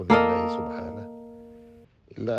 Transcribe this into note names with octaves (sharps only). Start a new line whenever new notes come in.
A#3 A4 A#4 D#5